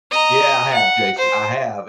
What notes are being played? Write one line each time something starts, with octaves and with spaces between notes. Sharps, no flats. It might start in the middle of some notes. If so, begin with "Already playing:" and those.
D#5 A#5
F#5
C5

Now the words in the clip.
Yeah, I have, Jason. I have.